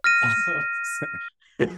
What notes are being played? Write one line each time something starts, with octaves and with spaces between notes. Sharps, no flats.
F6 A#6 D#7